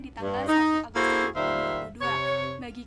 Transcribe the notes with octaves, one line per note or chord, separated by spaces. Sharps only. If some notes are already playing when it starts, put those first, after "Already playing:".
G2
D#4
A#3 E4 F#4 G#4 A4 C5
A#2 D#3 G3 C5 E5 F5
C3 C#5